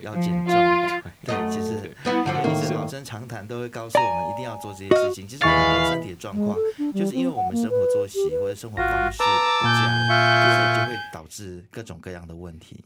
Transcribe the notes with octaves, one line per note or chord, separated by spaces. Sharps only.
F3
F4
F#2 A3 D#5
G3 B3 E4
D3 F3 F#3
A2 D#3 A#3
D5 G#5 A#5
F#4 D#5 F5
D#2 E3 G#3 F5 B5 C#6 A6
G#3
A4
D4
G3
C4
F#5
A#3
B4
G4
B4
G#1 F4 F#4 A#6
B4 A5 A#5 D6 E6
A#2 G#5 G6
F4 E5 C#6